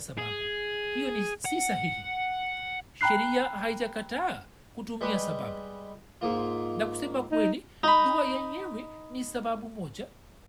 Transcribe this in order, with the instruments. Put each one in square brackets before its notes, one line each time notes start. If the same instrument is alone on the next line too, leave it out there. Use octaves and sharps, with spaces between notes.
[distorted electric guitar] G#4
F#5
[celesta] G5 A#5 B5 F#6 C7
[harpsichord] G3 G#3 B4
G#2 A#3 F4
[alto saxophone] D#4
[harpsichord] D#4 B5